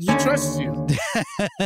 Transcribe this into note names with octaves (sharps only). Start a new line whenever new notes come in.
D#2 D3 C#4